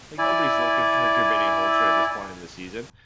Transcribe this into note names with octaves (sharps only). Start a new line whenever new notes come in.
E4 D5 G#5